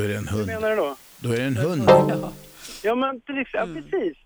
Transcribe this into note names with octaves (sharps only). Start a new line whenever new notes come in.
D3 F#3 G3 D#4 A4 C5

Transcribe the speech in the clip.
är det en Hur hund. menar du då? Då är det en hund. Ja, men till exempel, ja, precis.